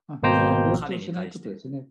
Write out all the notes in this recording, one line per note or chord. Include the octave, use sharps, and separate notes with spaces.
G#1 B2 A#3 C5 G5 A#5